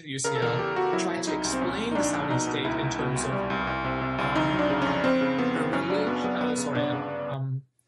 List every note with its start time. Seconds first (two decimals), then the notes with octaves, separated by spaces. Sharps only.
0.24 C#3 A#4
0.36 A4
0.42 E2 A#4
0.59 E2 G4
0.76 E2 F#4
0.93 F#3 E4
1.10 F#3
1.27 C2 D#4
1.44 C2
1.53 C4
1.61 A#1 C#4
1.78 A#1
1.91 D#4
1.95 A#1 D4
2.13 A#1
2.30 B2 D#4
2.47 B2
2.65 C#2 E4
2.81 C#2
2.99 B2
3.16 C2
3.33 G3
3.50 C2
3.67 C2
3.84 C3
4.01 C3
4.18 C2
4.35 F2 D#4
4.53 F#3
4.59 D4
4.70 C#3
4.82 F2 C#4
5.04 F2 C4
5.21 C#3
5.38 F2 B3
5.55 C#3
5.73 F#2 C#4
5.89 F#3 D4
6.07 F#2 B3
6.24 F#2 B3
6.41 F#2 B3
6.58 C#3
6.75 G1 D4
6.92 C#3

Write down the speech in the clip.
at UCL, try to explain the Saudi state in terms of um, a religion, uh, sorry, a, um,